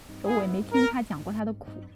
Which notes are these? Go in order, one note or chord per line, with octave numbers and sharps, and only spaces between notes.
B3 E4 G#4
A#4